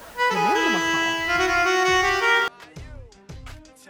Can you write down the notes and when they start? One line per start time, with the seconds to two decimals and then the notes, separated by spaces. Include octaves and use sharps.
0.17 B4
0.30 A4
0.35 G#4
0.54 E4
1.28 F4
1.38 F#4
1.48 F4
1.65 F#4
1.84 F#4
2.03 G4
2.21 A#4